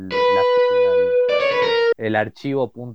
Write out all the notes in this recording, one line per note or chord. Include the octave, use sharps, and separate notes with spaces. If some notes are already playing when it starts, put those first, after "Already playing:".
B4
D5
C#5
B4
A#4